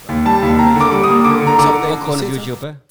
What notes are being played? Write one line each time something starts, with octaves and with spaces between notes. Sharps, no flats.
D#2
G3 A5
D#2
A#3 A#5
D3
D6
G3
A#3 D#6
D3 D6
D3
A#5
D3 D6